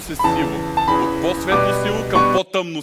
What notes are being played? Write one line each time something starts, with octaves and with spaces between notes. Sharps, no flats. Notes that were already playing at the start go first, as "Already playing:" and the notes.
B5
E2 C#3 E3 A5
A5
E2 C#3 E3 B5
B2 G3 B3 D4 D6
B2 G3 B3 D4 C#6